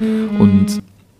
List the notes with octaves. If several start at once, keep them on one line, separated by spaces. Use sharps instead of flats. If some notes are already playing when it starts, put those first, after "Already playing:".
Already playing: A3
G#3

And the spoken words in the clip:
Und